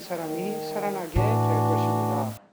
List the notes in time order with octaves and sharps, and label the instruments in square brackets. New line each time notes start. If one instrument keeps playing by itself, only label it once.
[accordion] D#3
[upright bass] A2 [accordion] E3 D4 F#4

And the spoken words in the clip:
사람이 살아나게 될 것입니다.